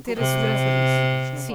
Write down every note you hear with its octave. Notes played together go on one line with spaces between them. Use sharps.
C3